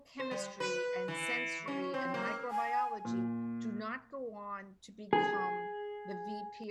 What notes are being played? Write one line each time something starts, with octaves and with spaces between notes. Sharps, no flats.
C5
G3
B4
E3
C#4
C4
A#3
G#5
A#2
G#4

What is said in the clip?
chemistry and sensory and microbiology do not go on to become the VP